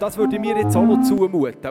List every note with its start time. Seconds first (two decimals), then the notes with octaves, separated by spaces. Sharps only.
0.20 C4
0.32 A3
0.45 G#4
0.62 G#2
0.74 A#3
0.90 C4